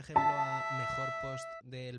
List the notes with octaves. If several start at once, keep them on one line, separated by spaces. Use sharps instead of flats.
E5 A5